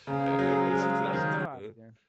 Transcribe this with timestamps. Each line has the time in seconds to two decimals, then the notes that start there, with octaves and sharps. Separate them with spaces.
0.07 C#3 G#4 C5 F5 A#5
0.39 F#3
0.70 G#3 G#4 C5 F5 A#5
1.13 D#3